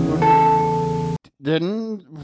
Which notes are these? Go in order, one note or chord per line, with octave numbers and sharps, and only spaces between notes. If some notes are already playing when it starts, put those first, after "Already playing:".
Already playing: E2 C#3 E3
A4